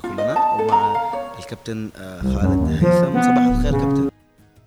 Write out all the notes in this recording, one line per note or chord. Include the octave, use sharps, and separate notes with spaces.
F4
D#5
A5
A4
A#5
F5
C#5
C2
F#2
D#2
F3
B3
D1
C#3